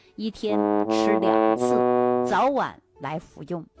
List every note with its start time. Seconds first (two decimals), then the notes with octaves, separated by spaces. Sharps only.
0.49 G#2
0.86 A2
1.21 A2
1.57 B2